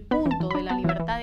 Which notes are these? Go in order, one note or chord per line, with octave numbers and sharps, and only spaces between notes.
B3 B5
E3
A5
E3
B5
D4
B3 A5
E3 E5
E3